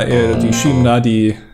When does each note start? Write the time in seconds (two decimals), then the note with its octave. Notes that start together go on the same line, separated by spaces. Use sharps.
0.11 F2
0.33 A#1
0.53 C4
0.66 F2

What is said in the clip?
da, äh, die schieben da die,